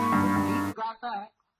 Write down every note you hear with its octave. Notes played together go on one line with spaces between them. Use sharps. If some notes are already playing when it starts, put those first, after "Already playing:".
Already playing: G#2 A#3 B5 C#6
G2
G2